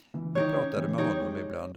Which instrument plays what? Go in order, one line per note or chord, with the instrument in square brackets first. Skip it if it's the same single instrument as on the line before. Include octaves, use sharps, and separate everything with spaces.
[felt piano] E3
[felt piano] D#3 [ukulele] D#4 G4 C#5
[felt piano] C#3
E3
[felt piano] G3 [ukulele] D#4 G4 C#5
[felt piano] G#3